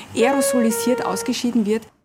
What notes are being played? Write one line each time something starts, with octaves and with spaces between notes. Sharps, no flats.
C#5
A#4